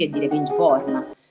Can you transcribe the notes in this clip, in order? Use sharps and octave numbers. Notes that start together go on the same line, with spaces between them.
C#4 D#4 G#4 B4 D#5
F#4 F#5
G#4 G#5
D#4 F#4 B4 C#5
D#4 D#5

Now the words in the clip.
e di revenge porn.